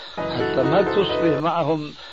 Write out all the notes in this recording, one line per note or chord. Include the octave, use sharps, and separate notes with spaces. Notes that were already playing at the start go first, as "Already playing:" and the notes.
F#1 F#2 E3 B4 D#5
F#4 A4
D#4 F#4
A4 C5
B4 D#5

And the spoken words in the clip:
حتى ما تصبح معهم